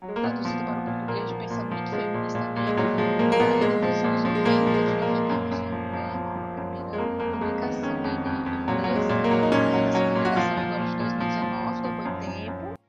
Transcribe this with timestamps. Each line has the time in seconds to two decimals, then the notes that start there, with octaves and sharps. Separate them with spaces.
0.02 F#3
0.08 G#3
0.16 A#3
0.23 A#2 B3
0.45 F3
0.66 A#2
0.87 A#2
1.08 A#2 A#3
1.30 F3
1.50 A#2
1.71 F3
1.92 F3 G#3
2.14 A#2
2.35 A#2
2.56 A#2
2.67 G#3
2.77 A#2 F#3
2.98 F3 G#3
3.19 A#2 A#3
3.32 A#3
3.40 A#2 B3
3.61 A#2 G#3
3.82 F3
4.04 A#2
4.25 F3
4.35 G#3
4.45 A#2 A#3
4.67 F3
4.74 G#3
4.87 A#2
5.02 A#3
5.09 A#2
5.30 F#2
5.51 F#2
5.72 F3
5.93 F3
6.15 F3
6.36 F3
6.57 F#2
6.78 F#2
6.93 G#3
6.98 F2 A#3
7.20 F2 A#3
7.33 A#3
7.41 F2 G#3
7.62 D#3 B3
7.83 D#3 C#4
8.04 F2
8.25 F2
8.46 F2
8.68 A#2 F#3
8.84 F#3
8.89 A#2
8.96 G#3
9.09 A#2
9.24 A#3
9.31 F#3
9.43 D#4
9.52 A#2 C#4
9.74 F#3
9.95 F#3
10.15 A#2
10.25 F#4
10.36 F3 F4
10.57 F3
10.79 A#2
11.00 A#2
11.21 F3
11.42 F3
11.63 A#2
11.84 F3
12.05 F#2
12.27 F#2
12.47 F#2